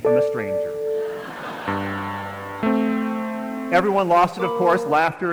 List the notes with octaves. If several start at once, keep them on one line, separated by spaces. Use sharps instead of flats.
A4 D5
G2
A3 C4
A#3 A#4 B5 D6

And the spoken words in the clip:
from a stranger. Everyone lost it, of course. Laughter